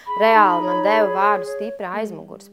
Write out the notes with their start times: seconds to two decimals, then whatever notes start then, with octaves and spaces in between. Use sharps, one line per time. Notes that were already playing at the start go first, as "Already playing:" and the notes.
0.06 G#4 B5
0.35 D#4
0.62 C#5
0.90 G#4
1.18 C#5
1.47 C#5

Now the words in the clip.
reāli man deva vārdu stipra aizmuguri, mm.